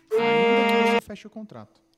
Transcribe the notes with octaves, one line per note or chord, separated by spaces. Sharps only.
A4
G#3 A#3 A#4